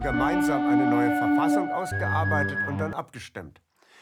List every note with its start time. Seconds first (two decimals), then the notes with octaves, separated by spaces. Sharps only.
0.01 G1 F#5
0.14 D4
1.91 G2 G#6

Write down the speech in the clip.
gemeinsam eine neue Verfassung ausgearbeitet und dann abgestimmt.